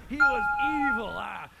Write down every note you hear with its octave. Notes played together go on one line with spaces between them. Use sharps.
G#5 F6